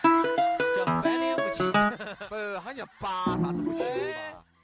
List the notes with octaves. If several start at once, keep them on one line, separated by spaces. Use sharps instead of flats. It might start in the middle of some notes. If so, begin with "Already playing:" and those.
E4
B4
F5
B4
E2
E4
C#5
F#3
G#3
B1
F3
D2
E4
B4
G4